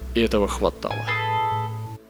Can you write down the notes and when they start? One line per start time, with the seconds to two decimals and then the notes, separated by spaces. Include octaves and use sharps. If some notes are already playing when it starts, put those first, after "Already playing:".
0.01 B1
0.91 A2 G#5
1.07 G#4 A4 B4
1.52 A2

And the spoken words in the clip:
и этого хватало.